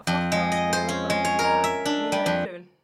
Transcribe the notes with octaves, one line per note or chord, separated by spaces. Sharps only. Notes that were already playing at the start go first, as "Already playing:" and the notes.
F2
G#3
D#5
C5
C#4
G#3
C#5
A#4
E5
D4
G3
F2